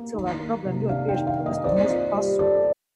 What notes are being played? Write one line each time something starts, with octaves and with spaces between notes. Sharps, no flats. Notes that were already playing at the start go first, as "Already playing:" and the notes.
Already playing: A#3
D#3
A#3
C3
D4 F5
G5
D#3
F5
A#3
D#5
C4 D5
F4
G3
A4 D5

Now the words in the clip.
cilvēku problēma ļoti bieži, kas to mūziku pasūta.